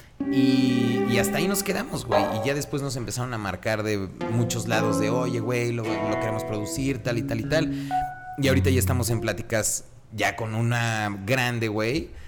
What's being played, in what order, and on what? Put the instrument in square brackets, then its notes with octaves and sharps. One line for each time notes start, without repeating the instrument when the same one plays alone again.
[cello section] G#2 G4 [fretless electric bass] C#4
[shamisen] C#5 D#5 G5
[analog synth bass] F3 [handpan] B3
[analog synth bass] E3 [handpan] C#4 A4 C5
[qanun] B2 E3 F#4 A4
[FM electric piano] G#1
C#3
C#3
F#5
F#2
F4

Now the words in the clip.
Y, y hasta ahí nos quedamos, güey. Y ya después nos empezaron a marcar de muchos lados de, oye, güey, lo, lo queremos producir, tal y tal y tal. Y ahorita ya estamos en pláticas ya con una grande, güey.